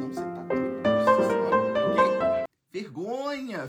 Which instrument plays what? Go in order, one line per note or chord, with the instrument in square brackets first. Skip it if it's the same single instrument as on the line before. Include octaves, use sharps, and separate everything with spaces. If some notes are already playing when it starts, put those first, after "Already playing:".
Already playing: [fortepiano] C4 G4 C5
F3
C4 G4 C5
[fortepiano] A2 [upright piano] D5
[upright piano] C5
[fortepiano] G3 A#3 E4
[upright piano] A#4
[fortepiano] A2 [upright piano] C5
[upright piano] D5
[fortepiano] G3 A#3 E4
[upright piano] C5
[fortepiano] F2 [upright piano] E5